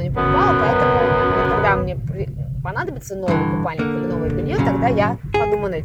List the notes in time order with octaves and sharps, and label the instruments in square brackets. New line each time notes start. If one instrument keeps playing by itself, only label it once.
[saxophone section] F#2 B3
[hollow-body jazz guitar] G2 D3 E3
D3 A#3
A#2 C#3 F#3
G#4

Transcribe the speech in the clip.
не покупала, поэтому вот когда мне понадобится новый купальник или новое белье, тогда я подумаю над